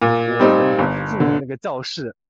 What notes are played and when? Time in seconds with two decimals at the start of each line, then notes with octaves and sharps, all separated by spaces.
0.02 A#2
0.39 G3 C4 D#4
0.79 G1
1.20 D3